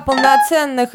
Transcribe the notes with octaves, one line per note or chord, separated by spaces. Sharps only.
A#5
A5
G#5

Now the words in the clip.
полноценных